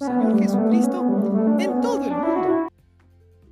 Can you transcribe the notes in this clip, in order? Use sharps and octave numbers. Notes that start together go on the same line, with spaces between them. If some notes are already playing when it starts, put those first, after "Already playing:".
C#4
B3
A3
G3
G3
B3
A3
B3
C#4
B3
G3
A3
G3
A3
D4
C#4
B3
C#4
D4
E4
F#4
E4